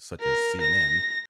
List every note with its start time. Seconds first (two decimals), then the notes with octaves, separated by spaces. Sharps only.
0.21 A#4
0.61 A#6